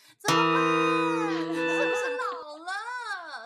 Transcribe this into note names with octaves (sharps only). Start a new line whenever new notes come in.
E3 A#4 D#6
B4 A5